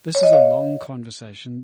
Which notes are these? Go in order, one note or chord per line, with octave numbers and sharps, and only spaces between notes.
C#5
D#5
C#5 F5